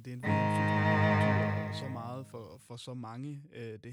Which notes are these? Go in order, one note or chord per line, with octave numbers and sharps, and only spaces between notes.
G#2 D#3